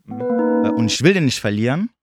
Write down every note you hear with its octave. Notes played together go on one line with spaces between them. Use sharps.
B3
B4
A#3
D#4
C#4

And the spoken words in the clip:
Mhm. äh, und ich will den nicht verlieren.